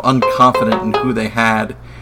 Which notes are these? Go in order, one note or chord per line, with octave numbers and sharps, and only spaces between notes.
C5
C5
F#3
G#4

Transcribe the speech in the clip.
unconfident in who they had